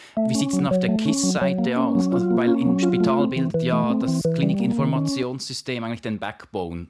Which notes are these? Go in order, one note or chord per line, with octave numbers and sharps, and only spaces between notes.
A3
C#4
F#3
F#3
A3
C#4
F#3
F#3
A#3
C#4
F#3
F4
A#3
C#4
F#3
F4
A3
C4
E3
E3
A3
C4
E3
E3
G3
A#3
D#3
C#4